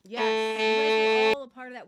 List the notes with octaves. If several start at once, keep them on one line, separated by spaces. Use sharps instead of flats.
A3
A3